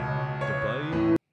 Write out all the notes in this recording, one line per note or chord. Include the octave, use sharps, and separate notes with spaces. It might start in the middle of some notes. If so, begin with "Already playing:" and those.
Already playing: C#2 B2 C#5
C#5
A2 E3